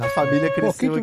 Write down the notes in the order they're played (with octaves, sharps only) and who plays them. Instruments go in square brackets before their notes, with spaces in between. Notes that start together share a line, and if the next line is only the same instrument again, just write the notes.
[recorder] C#5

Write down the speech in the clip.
a sim. família Pô, que cresceu aqui.